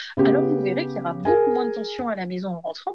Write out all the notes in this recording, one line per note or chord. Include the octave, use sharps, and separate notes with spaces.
C#3 B3 G4
G#4 A#4 G#5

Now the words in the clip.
alors vous verrez qu'il y aura beaucoup moins de tension à la maison en rentrant